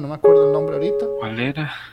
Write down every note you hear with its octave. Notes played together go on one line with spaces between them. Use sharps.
G#4 C#5